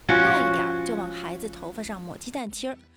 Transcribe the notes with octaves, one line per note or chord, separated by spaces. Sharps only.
F3 C#4 F#4